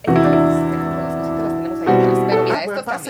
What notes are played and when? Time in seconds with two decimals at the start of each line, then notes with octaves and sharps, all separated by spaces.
0.07 E2 C3 E3 F#4
0.16 E4
0.24 D4
0.33 E4
1.86 B2 G3 C4 F#4
2.32 A4